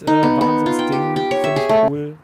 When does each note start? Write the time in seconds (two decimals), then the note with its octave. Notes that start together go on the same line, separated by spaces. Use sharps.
0.07 D#4
0.23 B3
0.41 B3
0.66 F4
0.79 G5
0.92 G4
1.16 G4
1.31 C#5
1.44 E5
1.56 G#4
1.69 A3